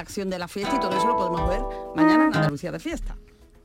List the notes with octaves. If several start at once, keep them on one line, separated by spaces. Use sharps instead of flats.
G3 B3 E4
E4 A4
G3
D#4
D#3 G#3 F4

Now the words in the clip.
acción de la fiesta y todo eso lo podemos ver mañana en Andalucía de fiesta.